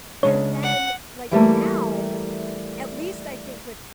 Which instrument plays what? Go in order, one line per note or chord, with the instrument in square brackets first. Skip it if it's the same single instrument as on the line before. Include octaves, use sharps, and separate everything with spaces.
[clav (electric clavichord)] C#3 G#3 D4 [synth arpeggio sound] C#5
[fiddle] F#5
[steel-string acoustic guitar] E3 G3 A3 A#3